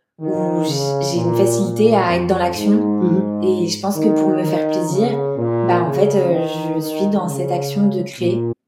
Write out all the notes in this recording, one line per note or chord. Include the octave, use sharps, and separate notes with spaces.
D#3
C#3
A#2
A#2
F2
G#2
D#3
D#3
C#3
A#2
C#3
D#3
D#3
C#3
A#2